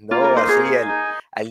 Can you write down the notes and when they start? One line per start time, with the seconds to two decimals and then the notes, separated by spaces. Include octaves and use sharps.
0.11 A#3 F4
0.24 A#4
0.36 D#4 C5
0.49 G#4
0.62 G#5
0.88 D#4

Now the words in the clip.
¿no? Así al, al